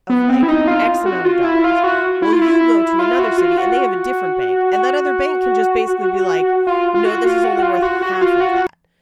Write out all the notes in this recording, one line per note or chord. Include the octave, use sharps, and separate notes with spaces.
B3
C4
E4
D#4
F4
F#4
F4
E4
F4
F#4
E4
F4
E4
F4
F#4
F4
F#4
F#4
F4
F4
F#4
F4
F#4
F#4
F4
F#4
F#4
F4
F#4